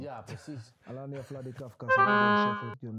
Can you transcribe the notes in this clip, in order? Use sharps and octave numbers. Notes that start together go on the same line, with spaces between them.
C5
G4
G#3